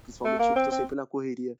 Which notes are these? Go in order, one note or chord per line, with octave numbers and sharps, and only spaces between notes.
A3
A#3
C4
C4